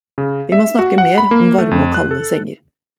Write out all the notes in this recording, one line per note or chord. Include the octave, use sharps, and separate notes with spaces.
C#3
E5
F#4
F#5
B5
A#3
A3
F2
F#6
A4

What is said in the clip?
Vi må snakke mer om varme og kalde senger.